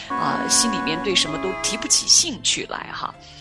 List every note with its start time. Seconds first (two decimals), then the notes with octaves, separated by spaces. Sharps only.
0.10 A#3 C#4 F#4 B4 C#5 C#6
1.25 E4 G#4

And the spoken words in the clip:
啊心里面对什么都提不起兴趣来哈。